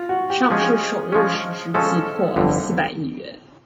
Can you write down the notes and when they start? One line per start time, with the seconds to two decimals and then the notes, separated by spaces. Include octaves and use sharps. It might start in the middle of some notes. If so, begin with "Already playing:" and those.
Already playing: F4
0.09 F#4
0.30 G4
0.50 F3 G#3 C#4 G#4
1.12 F3 G#3 C#4
1.74 F3 G#3 C#4 A4
2.36 G1 F2 D3